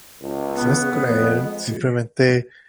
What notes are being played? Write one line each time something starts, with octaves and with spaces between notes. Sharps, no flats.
C#2
B3
F2
G#3